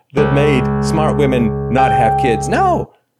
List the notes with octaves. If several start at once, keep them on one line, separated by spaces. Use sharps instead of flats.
C#2
G5